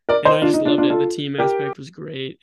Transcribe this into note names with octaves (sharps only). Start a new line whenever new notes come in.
A#4 D5
C5 D#5
D4 F4
D#4
D4 F4
D4 F4
F4 A4
G4 A#4